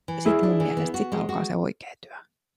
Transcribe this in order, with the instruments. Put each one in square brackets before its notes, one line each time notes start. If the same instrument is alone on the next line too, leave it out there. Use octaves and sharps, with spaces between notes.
[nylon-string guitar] E3
[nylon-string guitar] G#3 [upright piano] E4 G#4
[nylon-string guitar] D4
E3
B3
F#4
G#3
F#4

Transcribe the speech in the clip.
sitten mun mielestä sit alkaa se oikea työ.